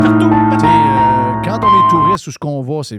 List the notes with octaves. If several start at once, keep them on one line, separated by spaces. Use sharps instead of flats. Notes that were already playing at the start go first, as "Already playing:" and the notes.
Already playing: A2 A3 D#4 F6
A5
A#5
A#5
C6
C6